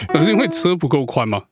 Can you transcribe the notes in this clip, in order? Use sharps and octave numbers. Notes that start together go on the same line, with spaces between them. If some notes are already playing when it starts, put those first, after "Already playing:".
F#4
E4